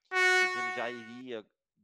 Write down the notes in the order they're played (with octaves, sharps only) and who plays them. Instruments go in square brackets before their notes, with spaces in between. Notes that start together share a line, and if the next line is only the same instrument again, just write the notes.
[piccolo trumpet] F#4